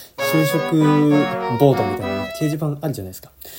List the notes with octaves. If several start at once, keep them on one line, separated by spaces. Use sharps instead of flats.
A#2 C#3 C#5
G3 B3
G3 B3 B4
F#3 A#3 C#5
A#4
F#3 A#3 F#4
G3 B3 E5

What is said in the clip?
就職ボードみたいななんか掲示板あるじゃないですか。